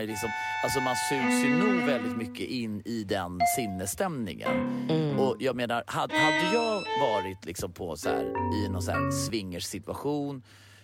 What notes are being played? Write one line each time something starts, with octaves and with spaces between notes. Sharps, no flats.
F#5 A5
B3
F5
C#2 G#2 B3 C5
G#2 G#3
D#4 B6
E6
A4
C#4 G4 A4 B4 C#5 G5
F#2 B3
C#3 C#4 C#5 C#6 D6 A#6